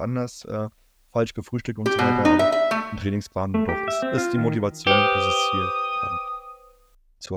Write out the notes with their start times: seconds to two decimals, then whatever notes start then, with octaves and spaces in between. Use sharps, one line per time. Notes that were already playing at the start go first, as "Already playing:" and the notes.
1.86 G4
1.99 B2
2.25 D#4
2.39 E5
2.52 E5
2.71 A3
3.54 A3
3.69 G4
3.88 E5
4.02 C4
4.18 F4
4.38 D#3
4.87 G4 B4 C5 D#6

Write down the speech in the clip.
anders, äh, falsch gefrühstückt und so weiter, aber ein Trainingsplan doch, es ist die Motivation, dieses Ziel ähm, zu